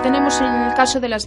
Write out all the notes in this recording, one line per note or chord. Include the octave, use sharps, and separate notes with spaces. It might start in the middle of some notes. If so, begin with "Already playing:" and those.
Already playing: B3 D#4 F#4
G#5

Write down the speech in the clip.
tenemos en el caso de las